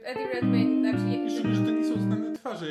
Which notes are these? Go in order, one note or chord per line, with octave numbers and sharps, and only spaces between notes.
A4
G4
F4
A#2 G3 C4 D#4
A#2 G3 D4 F4
A#2 G3 D#4 G4
A#2 G3